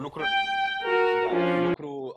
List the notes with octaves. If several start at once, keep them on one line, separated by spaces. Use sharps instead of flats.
G5
F#4 A#4
F3 C#4 D4 F4